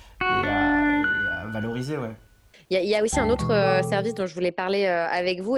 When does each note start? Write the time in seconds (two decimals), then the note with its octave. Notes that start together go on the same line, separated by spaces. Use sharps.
0.21 F#4
0.44 D4
1.04 F#6
3.13 D2 G2 G5 A5 C7
3.39 B2 E3 G#3 C#6
3.62 A4 G5 D6